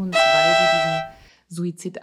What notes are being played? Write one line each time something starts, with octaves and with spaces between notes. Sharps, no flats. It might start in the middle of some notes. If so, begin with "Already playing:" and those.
E5 G5